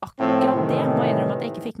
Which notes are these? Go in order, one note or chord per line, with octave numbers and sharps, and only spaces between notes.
A2 F3 C4
A2 C3 D#3 E3